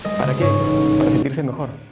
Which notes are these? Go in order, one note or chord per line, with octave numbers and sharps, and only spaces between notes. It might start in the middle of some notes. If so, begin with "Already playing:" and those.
G#3 D#5
C#3
G#2 C#5
A1
C#4
C#4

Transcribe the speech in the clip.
¿Para qué? Para sentirse mejor